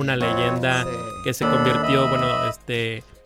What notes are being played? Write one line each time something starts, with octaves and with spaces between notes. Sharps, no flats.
F2 C4 C#5
D#6
D#2 D4 A4 B5
D#5 E5 B5